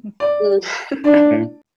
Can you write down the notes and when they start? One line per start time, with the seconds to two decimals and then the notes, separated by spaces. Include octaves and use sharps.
0.20 D5
1.04 D4 D5